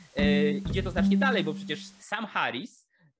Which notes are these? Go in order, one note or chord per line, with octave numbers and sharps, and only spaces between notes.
G3 F4
E1 E3
G3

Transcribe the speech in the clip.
E, idzie to znacznie dalej, bo przecież sam Harris